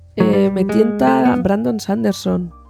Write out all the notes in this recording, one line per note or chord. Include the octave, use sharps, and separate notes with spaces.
F#3
G3
G#3
A3
B3